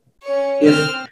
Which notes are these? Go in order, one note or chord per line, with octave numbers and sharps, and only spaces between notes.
C#4 C#5
C4 F6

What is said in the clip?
If